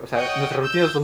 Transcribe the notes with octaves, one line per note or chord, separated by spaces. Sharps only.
C#5 D#5 F#5 G5
E6 G6